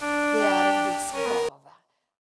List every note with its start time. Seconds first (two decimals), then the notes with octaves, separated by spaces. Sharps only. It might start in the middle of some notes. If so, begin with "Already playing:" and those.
Already playing: D4
0.39 G4
1.13 C#4 A#4
1.25 B3